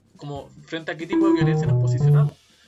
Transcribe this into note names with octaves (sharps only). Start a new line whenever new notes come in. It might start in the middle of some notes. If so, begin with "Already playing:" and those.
E4
D#3
B2
D3